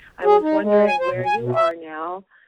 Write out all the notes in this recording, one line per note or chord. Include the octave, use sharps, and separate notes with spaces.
G#4
D#4
G#3
G#5
C5
B2
G#5
B2
E5